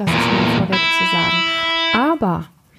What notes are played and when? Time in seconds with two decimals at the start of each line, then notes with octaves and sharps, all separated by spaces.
0.07 E2 A#2
0.73 E4